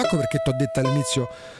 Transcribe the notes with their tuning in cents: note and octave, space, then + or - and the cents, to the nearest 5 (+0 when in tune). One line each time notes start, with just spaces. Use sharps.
E5 -15
B4 +45